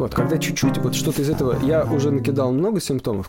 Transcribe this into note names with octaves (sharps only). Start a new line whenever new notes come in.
D3 F3 C#4
C3 D#3 G3 C4
E1
E1 D2 C3
A2 B3